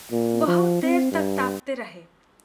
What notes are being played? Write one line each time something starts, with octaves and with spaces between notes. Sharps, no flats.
A#2
F3
C4
G2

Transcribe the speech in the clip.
बहुत देर तक ताकते रहे।